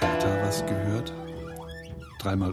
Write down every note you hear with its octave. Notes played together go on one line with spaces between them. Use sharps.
E3 D4 F4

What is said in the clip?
Hertha was gehört dreimal